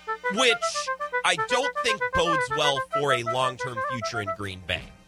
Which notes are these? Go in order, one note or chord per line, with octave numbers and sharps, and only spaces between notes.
A4
B4
E5
F5
E5
D5
C5
D5
B4
A4
B4
B4
D5
C5
B4
C5
D5
C5
B4
A4
B4
C5
E5
E5
E5
D5
B4
C5
D5
C5
E5
F5
E5